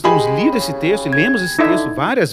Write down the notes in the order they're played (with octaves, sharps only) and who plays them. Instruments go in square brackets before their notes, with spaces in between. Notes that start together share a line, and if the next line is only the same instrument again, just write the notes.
[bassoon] G#3 [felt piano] G4 G#4 B5
[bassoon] C#3
[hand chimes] G#6
[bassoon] D3 [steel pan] D#4 E4 E5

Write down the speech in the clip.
temos lido esse texto e lemos esse texto várias